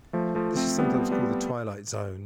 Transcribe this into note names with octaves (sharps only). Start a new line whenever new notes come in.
F3 A3
F3 A3
A3 C4
G3 B3
G3 B3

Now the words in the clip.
This is sometimes called the twilight zone.